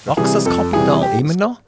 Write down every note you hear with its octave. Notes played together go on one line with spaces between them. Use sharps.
C3 E3 G3 G#4
F2 A4
C3 E3 G3 G#4
G4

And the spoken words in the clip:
Wächst das Kapital immer noch?